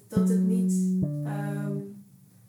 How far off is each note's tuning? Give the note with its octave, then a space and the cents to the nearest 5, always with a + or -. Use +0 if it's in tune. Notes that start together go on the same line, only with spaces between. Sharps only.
F#3 +0
D3 +0